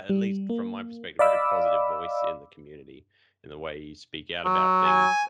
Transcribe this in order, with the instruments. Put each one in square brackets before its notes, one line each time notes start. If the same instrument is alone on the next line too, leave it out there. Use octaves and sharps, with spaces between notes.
[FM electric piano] G3
A#3
D5 D#5 F5 B5 D6 E6
[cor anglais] F#3
[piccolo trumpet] G#5